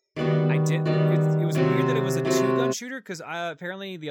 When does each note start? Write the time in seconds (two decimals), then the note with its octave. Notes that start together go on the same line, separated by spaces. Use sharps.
0.16 D#3 G3 B3 F#4
0.85 D#3 G3 B3 F#4
1.55 C3 F#3 C4 F#4
2.25 C3 F#3 C4 F#4